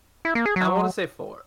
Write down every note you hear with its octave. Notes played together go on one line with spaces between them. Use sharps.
E4
A#3
G#4
F#3